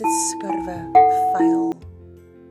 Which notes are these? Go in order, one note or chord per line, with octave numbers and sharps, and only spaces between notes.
E4 A5
E4 G#5
A4 F#5
E4